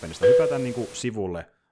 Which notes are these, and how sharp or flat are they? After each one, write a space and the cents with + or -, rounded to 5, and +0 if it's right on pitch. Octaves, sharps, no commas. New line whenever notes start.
B4 +5